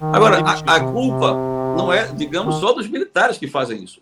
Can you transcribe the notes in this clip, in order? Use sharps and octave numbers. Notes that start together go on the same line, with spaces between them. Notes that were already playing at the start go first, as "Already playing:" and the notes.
Already playing: D#3
C3
C3
D#3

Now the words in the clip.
Agora, a, a, culpa não é, digamos, só dos militares que fazem isso.